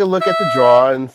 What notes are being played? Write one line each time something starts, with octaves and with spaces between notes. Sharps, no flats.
E5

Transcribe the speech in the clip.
a look at the draw and